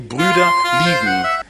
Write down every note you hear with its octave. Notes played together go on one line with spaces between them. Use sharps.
F4
C6
F4
C5
F#5
E5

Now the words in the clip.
Brüder lieben,